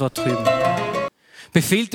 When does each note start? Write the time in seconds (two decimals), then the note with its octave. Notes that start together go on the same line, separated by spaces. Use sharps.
0.18 E4
0.29 C#5
0.45 C4 E5
0.60 C#3 F3
0.77 G#3
0.93 C#4 C#5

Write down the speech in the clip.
dort drüben. Befehlt